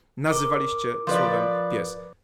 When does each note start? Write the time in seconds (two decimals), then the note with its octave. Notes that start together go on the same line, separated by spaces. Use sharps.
0.31 A#4 D6
1.07 F3 B4 D5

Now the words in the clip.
nazywaliście słowem pies.